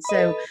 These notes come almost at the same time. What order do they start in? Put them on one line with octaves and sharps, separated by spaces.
B5 D#5 B4 A4